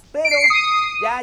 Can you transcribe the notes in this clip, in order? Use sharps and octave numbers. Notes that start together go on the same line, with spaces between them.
D7
C7
C#7
C7
D#6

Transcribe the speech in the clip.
pero ya